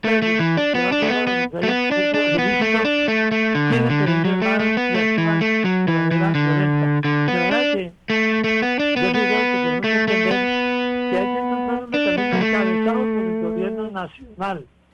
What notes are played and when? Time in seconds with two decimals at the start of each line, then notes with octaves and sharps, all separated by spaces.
0.05 A3
0.22 A3
0.39 E3
0.57 D4
0.75 B3
0.92 D4
1.02 A3
1.10 B3
1.27 B3
1.63 A3
1.68 B3
1.91 D4
2.14 D4
2.38 B3
2.61 A3
2.85 D4
3.08 A3
3.32 A3
3.55 D3
3.72 B2
3.90 D3
4.07 E3
4.25 F#3
4.42 A3
4.60 A3
4.77 B3
4.94 A3
5.18 E3
5.41 A3
5.65 F#3
5.88 E3
6.11 E3
6.35 D3
7.04 D3
7.28 B3
7.51 D4
8.10 A3
8.44 A3
8.62 B3
8.79 D4
8.96 B3
9.14 B3
9.84 A3
10.08 A3
10.31 B3
11.94 D4
12.18 B3
12.33 F#3
12.41 A3